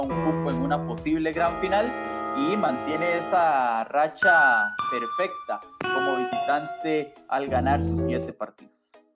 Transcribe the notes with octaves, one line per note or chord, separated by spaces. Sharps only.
E2 E3 E4 B4 D6
D#2 A2 G#4 A#4 D#5 E5
F#6
D6
F#4
F5
F1 E3
G4 C#5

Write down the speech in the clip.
un cupo en una posible gran final y mantiene esa racha perfecta como visitante al ganar sus siete partidos.